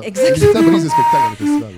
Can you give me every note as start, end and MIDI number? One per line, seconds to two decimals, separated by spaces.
0.17 0.34 72
0.41 0.51 68
0.56 0.79 64
0.90 1.26 82
1.41 1.56 62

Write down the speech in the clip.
Exactement. Les spectacles dans les festivals.